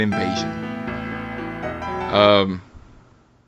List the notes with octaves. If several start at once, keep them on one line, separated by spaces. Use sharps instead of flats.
A2 E5 G5
E3
B3
A1
B3
E3
E1 D#5 F#5
G5 B5
F#3
F#5 A5